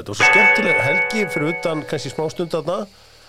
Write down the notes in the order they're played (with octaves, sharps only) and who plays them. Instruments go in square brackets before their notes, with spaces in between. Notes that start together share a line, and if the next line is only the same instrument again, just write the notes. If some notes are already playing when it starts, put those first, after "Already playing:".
[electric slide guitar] G#4 B4 C#5 F#5 A5